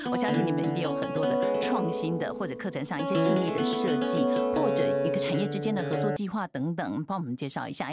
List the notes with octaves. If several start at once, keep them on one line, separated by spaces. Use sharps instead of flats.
B3
D3
E3
D3
C#4
C#4
C#4
B3
G#3
A3
B3
C#4
E3
F#3
G#3
A3
B3
B3
B3
C#4
B3
A3
C#3
D3
C#3
D3